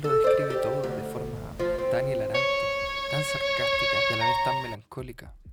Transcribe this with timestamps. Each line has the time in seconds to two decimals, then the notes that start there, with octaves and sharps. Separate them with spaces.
0.04 A4
0.24 C5 D5
0.50 G4
0.84 D2
1.60 F3
1.78 C4
2.35 C#5
4.21 A#5